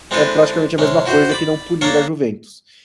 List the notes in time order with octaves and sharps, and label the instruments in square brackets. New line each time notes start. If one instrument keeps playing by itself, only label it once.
[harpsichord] G#3 C4 D4 E4 A4 B4
C3 G#3 C#4
E4 F#4 G4 C5
D5 B5 D6
A#3 D4 A4 A#4 C#5 F5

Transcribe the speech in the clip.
é praticamente a mesma coisa que não punir a Juventus.